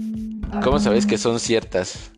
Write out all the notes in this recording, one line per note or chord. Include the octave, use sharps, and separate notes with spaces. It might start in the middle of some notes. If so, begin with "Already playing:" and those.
Already playing: A3
A3
G#3
F#3
G#3